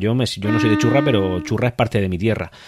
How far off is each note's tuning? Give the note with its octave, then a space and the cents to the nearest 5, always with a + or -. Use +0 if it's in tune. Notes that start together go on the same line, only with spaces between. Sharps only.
D#4 -40